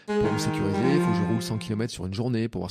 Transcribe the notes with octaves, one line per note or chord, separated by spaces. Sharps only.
G#3
D#3
G3
F3